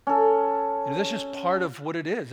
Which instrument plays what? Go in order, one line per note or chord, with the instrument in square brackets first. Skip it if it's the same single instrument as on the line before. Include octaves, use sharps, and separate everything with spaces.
[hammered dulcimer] C#4 A4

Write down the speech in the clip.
You know, that's just part of what it is.